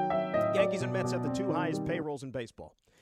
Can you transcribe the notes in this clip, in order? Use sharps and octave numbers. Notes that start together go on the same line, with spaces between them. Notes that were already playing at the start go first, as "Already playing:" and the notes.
Already playing: D#3 F#3 G5
F#3 E5
A2 D#5
F#3 D5
B2
B2
C4
D#3
G3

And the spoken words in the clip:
Yankees and Mets have the two highest payrolls in baseball.